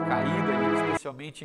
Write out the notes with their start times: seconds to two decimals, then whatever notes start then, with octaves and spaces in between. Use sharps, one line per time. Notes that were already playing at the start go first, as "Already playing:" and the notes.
Already playing: G#2 E3 E4
0.16 E4
0.52 G#4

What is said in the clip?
caída e especialmente